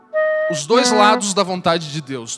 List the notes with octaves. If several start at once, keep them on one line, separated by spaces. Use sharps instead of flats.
D#5
B3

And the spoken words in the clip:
Os dois lados da vontade de Deus.